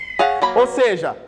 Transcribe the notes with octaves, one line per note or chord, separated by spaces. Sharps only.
G#4 C#5 F5 F#5
F#3 A#3 B5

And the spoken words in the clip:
Ou seja,